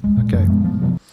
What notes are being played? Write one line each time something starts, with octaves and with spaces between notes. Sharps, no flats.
G#3
A#2
F#2 F3 A3
G#3 B3
F3
C3 F3 F#3 B3